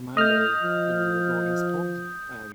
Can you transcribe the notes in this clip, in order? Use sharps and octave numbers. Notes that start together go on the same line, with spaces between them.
A3 D#5 D#6 F6 G6
F3